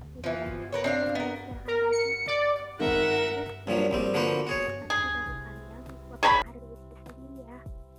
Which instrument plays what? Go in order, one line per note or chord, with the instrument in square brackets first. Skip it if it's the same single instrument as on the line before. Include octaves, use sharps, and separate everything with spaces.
[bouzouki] E3 F3
A#4 B4 C#5
C4 D4 F5
B3 A#4
[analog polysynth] A#4
C#7
D5
[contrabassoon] G#1 [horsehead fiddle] A#4 F#5 [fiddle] E5
[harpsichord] G2 A#2 F3 F#3
A#1 G3 C4
D3 F3 A#3 F#4 B4 C5
F#4 G#4 C#5
[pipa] G#4
G#4 C#5 A#5 B5